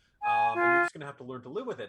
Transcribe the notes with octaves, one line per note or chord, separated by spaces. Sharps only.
G#5
F4